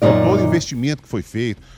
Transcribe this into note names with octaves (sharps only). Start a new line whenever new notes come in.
F#2 A#2 F3 F#3 D#4 D5